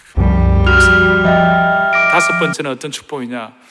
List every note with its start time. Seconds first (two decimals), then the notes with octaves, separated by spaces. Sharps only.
0.17 C2 F#2 F3 G3
0.67 F#4 F6 F7
1.25 F3 D#5 E5 G5
1.93 D6 A#6 D7